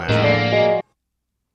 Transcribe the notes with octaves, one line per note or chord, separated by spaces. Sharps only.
A2 D#3 G#3 D4 G#4
D3 F3 A#3 D5 F5
G#3 F#4